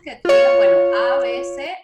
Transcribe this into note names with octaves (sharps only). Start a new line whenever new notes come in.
F4 C#5